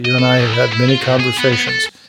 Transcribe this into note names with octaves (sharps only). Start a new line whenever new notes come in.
D#5
A4
B1
E4
E4
F4
A#2
G#4
B3
B3
A4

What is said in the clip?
You and I have had many conversations